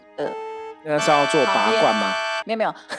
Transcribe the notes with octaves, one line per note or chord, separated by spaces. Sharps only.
A4
E5 A5 C#6 D6 F#6 G6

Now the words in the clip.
的。那是要做拔罐吗？没有没有，